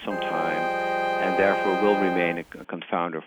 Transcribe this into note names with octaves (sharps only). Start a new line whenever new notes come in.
F3 G3 G#4 C5 D#5 G5